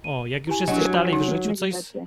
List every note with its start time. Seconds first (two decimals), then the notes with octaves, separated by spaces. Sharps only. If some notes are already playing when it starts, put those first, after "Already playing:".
0.04 D#7
0.47 E4 G4 G#5
0.68 F#3 D4 D#5
1.13 D#4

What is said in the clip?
O, jak już jesteś dalej w życiu, coś...